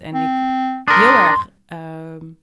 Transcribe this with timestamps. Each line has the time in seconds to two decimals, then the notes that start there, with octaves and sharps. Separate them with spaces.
0.14 C4
0.88 D4 A#4 C6 D#6